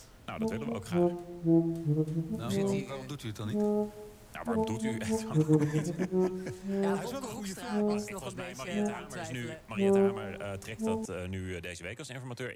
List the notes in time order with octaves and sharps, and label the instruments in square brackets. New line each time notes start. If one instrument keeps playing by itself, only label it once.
[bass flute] A3
A#3
F3
E3
D3
D#3
E3
A3
G3
A3
G#3
A#3
A3
A3
A3
D#3
D#3
D3
D#3
F3
F#3
F#3
G3
G#3
G#3
G3
A3